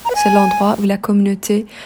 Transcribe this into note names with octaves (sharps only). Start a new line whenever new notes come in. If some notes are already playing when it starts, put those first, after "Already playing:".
A#5
B4
G#5